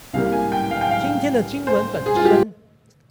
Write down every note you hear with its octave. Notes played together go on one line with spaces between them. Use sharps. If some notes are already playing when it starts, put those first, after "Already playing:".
C2 C3 G3 A#3 F5
G#5
G5
F5
G5
F5
C5
G#4
F4
G4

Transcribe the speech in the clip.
今天的经文本身